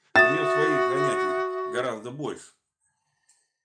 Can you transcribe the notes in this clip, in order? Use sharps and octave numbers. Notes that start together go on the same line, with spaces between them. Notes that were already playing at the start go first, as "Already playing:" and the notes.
F#4 E5 D#6 A6